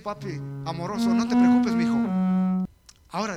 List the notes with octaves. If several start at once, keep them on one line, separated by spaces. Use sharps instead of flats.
C#3
A#3
B3
A#3
F#3